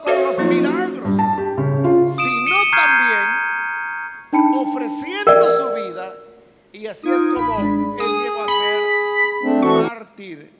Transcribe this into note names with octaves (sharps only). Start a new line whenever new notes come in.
F#4 A4 C5 C#5 E5 F5
F3 F#3 A#3 C#4 D#4 F4
F#4
G2
A5
G4
C#3
F4
D#6 D7 E7
C#7 D#7 E7 G7
A#5 C#6 F6 G6 G#6 C7
D4 D#4 G5 A5 B5 C#7
A#4 D5
D#4 F4 D#6 G#6 D7
A1 B5 B6
G#3 D4
G#4 D#6
B5
A3 C4 D4
E3 F#4 A4 C#6